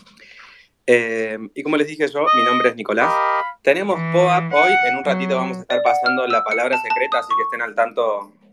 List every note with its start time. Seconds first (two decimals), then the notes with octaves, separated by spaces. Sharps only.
2.27 D#5
3.01 G4 A#4 D#5 F5 B5
3.93 E3
4.54 F#5
5.05 F#3
5.70 D5
5.86 F#5
6.06 F6
6.30 E6
6.51 C#7
6.73 A5
6.90 A5
7.12 D#6
7.31 C#6